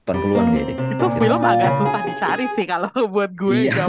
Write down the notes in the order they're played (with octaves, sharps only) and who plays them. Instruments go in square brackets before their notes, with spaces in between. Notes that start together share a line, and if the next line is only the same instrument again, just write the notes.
[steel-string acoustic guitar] G3
A#3
C4
C3
A#2
A#2
F4
C#3
G#4
G#4
G#4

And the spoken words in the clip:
80-an kayak deh. Itu gitu. film agak susah dicari sih kalau buat gue iya.